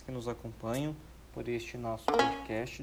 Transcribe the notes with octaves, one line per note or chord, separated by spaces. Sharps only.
D3
A#3
C#4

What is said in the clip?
que nos acompanham por este nosso podcast